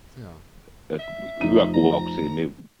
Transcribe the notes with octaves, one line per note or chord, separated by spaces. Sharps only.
E5
F1 F3 D#4 D#7
A#5